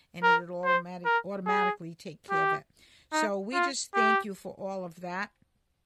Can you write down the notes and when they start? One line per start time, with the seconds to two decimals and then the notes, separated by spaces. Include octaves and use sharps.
0.23 A#4
0.64 C5
1.05 A#4
1.47 G#4
2.30 G4
3.12 D#4
3.54 F4
3.94 G4